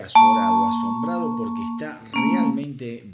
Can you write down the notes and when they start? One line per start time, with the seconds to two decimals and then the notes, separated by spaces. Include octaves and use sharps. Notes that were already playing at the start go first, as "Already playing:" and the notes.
0.15 A#3 A5 C#6
2.14 A3 A#3 C#4